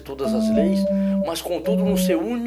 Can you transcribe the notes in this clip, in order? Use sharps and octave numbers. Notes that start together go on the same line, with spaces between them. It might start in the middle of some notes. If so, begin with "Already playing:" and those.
A3
G3
G3
F#3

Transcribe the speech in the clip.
todas as leis, mas contudo no seu